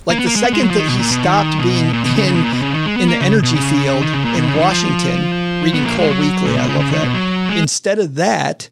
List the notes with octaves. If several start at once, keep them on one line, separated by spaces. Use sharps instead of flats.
A#3
B3
A#3
G#3
B3
G#3
F#3
F3
D#3
B2
A#2
B2
D#3
B2
A#2
B2
C#3
C#3
B2
A#2
B2
C#3
D#3
G#3
B3
A#3
C#3
B2
C#3
D#3
C#3
A#2
B2
C#3
F3
D#3
F3
B3
A#3
G#3
F#3
A#2
B2
C#3
C#3
D#3
B2
F#3
G#3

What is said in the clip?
Like the second that he stopped being in in the energy field in Washington, reading Coal Weekly, I love that. Instead of that,